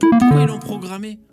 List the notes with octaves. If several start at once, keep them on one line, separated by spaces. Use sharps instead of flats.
E4
A#3
B3
D3